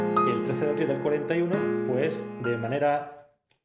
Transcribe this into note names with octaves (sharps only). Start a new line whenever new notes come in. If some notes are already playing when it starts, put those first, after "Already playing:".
Already playing: A#2 F3 G#3
D#6
A#2 G#3
F6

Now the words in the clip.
el 13 de abril del 41, pues de manera